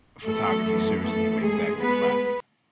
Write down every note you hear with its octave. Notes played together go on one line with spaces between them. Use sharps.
F#2 E3 A3 B3 A4
A3 A4
G#3 G#4
B3 B4